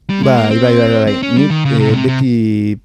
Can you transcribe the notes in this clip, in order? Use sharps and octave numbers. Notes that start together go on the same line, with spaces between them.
G3
G#3
A#3
C4
C4
C#4
G3
D#3
C#3
C3
A#2
C3
C3